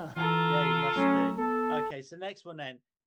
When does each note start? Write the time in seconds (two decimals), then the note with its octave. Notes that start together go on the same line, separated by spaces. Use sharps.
0.17 E3 F4 A4 A#5
0.96 F#3 A3 C#4
1.37 B3 A4